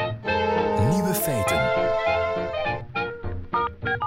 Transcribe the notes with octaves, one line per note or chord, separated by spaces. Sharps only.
G#3 A4 A#4
A4 C5 E5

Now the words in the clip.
Nieuwe feiten.